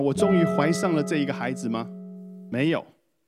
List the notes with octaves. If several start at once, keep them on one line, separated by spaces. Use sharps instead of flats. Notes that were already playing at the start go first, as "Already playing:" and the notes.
F#3 G#4 E5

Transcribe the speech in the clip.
我终于怀上了这一个孩子吗？没有。